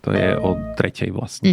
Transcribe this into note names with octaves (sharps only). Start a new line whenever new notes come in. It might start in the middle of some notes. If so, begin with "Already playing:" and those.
A1 A3 D#5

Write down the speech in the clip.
To je o tretej vlastne.